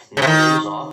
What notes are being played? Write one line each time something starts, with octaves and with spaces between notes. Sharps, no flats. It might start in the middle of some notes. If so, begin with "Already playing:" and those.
C#3
C3
D#3